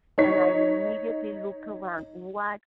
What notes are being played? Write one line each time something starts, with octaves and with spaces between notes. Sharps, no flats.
D#4 C#5 B6